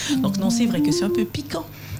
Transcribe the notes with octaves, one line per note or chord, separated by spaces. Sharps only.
D4
C4
G3
G3
A#3
D4
F4
F4